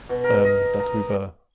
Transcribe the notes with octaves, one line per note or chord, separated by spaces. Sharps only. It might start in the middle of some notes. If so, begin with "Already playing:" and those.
B2
A#4
D#5
A#5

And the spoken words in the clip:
ähm, darüber